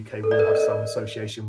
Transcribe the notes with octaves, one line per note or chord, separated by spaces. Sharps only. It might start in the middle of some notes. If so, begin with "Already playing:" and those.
A4
D5
A#4
D#5
A#4